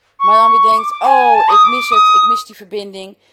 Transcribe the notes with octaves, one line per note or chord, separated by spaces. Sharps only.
C#6
D6
D6
G#5
A5
D#6
D6
D#6